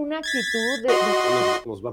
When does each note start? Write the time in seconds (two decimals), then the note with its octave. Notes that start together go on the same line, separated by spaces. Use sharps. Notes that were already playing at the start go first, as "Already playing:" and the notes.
0.23 G#6 A6 B6
0.88 F#4 D#5 C6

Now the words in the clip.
una actitud de, de- o nos, nos va a